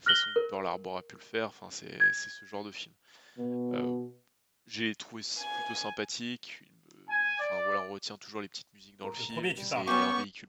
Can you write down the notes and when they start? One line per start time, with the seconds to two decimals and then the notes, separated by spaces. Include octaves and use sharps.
0.06 F6 F#6 A#6 F#7 G7
0.36 A#4
2.00 G#6
3.38 B2
5.39 G#5
7.09 G#5
7.38 D5
9.04 A#4
9.57 G3
9.87 B3 C#4 G4 C#6